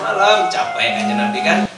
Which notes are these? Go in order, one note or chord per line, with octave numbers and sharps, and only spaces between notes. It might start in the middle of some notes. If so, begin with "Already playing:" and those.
Already playing: D#3
F#5
F#5
F5
G#3 F#5
F#5
G#5
G#3 F#5